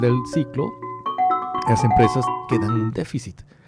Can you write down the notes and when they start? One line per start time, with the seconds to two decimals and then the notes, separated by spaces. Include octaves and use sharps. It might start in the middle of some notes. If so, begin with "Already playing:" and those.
Already playing: D4 D6
0.09 F#4
0.33 C#5
0.58 F#4
0.83 F#4
1.06 A4 C#6
1.18 F#5
1.30 F#4 E6
1.42 D6
1.54 F#4 C#6
1.66 A5
1.78 A4 G#5
1.91 F#5
2.03 F#4 C#6
2.23 C#6
2.27 F#4 B5
2.51 E4 D6
2.68 E6
2.76 E4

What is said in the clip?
del ciclo, las empresas quedan un déficit.